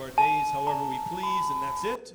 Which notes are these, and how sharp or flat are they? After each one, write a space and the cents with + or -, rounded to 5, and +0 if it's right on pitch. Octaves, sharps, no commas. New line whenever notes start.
A5 -45
A#5 -40
B5 +30